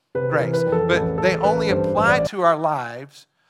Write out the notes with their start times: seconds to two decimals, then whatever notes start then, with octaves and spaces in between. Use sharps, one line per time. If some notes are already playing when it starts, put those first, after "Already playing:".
0.15 C3 B4
0.33 A#4
0.40 E3
0.53 B4
0.67 F2
0.72 A4
0.92 A1 A4
1.18 A1 A4
1.44 A1 B4
1.69 G2 C5
1.95 A1
2.08 D5